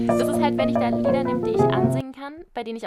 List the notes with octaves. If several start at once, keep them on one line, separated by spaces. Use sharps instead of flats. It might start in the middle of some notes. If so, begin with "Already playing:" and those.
Already playing: A#2
F3 D5
D#5
A#2 D5
A#2 D#5
D5
A#2
D5
C#5
F3 C5
B4
F3
A4
G4
C3 G#4
F#4
C3